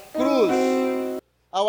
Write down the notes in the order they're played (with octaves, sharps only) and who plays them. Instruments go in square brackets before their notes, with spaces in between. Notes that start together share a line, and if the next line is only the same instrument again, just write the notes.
[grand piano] D#4
E4
[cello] C4 [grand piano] F#4